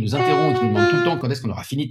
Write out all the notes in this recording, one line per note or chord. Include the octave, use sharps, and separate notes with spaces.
F#4
F4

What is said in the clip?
nous interrompt et qui nous demande tout le temps quand est-ce qu'on aura fini de